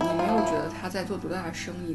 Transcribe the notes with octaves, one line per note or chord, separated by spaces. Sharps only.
E4
E3
F4
F3
E4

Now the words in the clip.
你没有觉得他在做多大的生意？